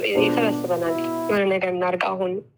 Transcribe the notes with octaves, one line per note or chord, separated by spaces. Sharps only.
B2 B3 D4 F4 A4 C5
E4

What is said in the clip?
ይሰበስበናል። የሆነ ነገር እናድርግ አሁን